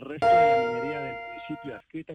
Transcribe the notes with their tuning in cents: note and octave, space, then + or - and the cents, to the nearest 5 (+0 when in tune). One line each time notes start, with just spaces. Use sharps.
A#4 -5 F5 -20